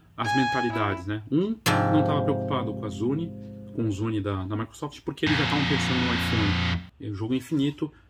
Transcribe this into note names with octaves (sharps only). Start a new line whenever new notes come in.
G#5
E4
G#2 C3 F3
F2 A#2